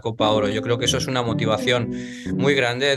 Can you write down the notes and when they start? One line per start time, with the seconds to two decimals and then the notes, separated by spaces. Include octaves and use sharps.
0.20 D4
0.30 C2 C3 C4
0.79 E2 D3
1.28 F#2 D3 D4
1.44 C4
1.61 B3
1.76 C2 B2
2.26 F#2 D3